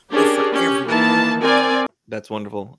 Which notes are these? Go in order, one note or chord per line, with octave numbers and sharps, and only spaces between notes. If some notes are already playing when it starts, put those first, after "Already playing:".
C#4 D4 G4 G#4 A#4
C#4 G4
D#3 E3 A#3 A5
C4 A#4 D5 G#5